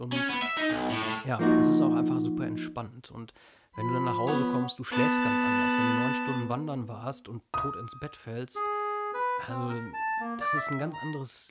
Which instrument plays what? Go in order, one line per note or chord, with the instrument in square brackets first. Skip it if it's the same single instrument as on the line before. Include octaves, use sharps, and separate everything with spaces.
[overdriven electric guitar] C#4
B3
E5
D#4
B1
A2
A2
[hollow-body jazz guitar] F3 A#3 D#4 F#4
[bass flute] F3 [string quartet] B5
[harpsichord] B3 C#5
[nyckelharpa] B3 A5
[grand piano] D#6
[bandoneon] G#4
B4
C4
A#4
A5
A#3
D5
E5
D#3
A#5